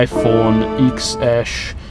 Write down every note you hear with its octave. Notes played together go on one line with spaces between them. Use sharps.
F3 A3 D#4 A4 D5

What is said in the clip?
iPhone XS